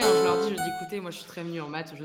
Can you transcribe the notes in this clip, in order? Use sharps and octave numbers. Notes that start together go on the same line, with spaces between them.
C#4 A4 C5 F#5 B5
F#5